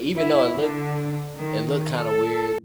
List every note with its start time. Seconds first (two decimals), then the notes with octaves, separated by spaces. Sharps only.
0.16 E4
0.54 D3
1.36 D#3
1.96 A4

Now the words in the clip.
Even though it looked it looked kind of weird.